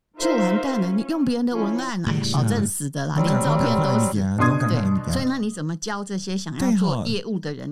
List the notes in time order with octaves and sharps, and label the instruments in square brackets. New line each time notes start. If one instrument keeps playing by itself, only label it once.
[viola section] D#4 F4 A#4 C5 E5 F5
C#4
F3 C#4 E4
[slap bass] A2 C#3 G3
[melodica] F#3 G3 C4
[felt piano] B2 D4 C6 D#6 G#6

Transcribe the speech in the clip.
就完蛋了。你用别人的文案，哎呀，保证死的啦，连照片都死。对，所以那你怎么教这些想要做业务的人？